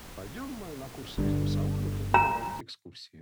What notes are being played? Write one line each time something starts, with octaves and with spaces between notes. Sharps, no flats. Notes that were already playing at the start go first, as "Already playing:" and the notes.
G1 G2 D3
A#5